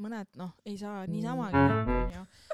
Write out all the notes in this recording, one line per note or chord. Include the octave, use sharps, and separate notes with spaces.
E3
F#2 C#3
A2 A3
F1 B2